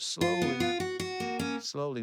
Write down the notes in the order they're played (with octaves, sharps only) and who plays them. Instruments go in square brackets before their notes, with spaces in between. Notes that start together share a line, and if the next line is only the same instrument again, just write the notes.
[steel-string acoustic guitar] F4
B3
F4
F#4
F#4
A#3
C#4